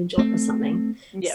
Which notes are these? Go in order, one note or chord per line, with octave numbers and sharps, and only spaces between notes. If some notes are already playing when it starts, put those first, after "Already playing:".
A3 C4